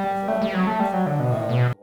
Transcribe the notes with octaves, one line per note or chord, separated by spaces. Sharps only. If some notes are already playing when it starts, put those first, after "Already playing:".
Already playing: G3
A3
G3
F#3
A3
G3
F#3
D3
B2
A2
B2